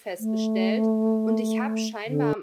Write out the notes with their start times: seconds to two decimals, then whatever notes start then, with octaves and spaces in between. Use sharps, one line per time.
0.19 A3
2.06 D3